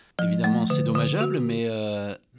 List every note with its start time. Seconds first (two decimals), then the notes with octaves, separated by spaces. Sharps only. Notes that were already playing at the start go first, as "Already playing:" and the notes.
0.19 F3
0.44 A3
0.70 D3
0.95 D3
1.21 F#4